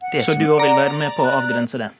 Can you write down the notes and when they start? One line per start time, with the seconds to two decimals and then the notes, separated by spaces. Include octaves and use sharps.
0.01 F#5
0.58 D5 A#5
1.25 F#6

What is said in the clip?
så som, du òg vil være med på å avgrense det?